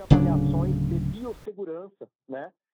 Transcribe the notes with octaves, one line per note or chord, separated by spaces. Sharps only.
D1 C#3 F#3 D4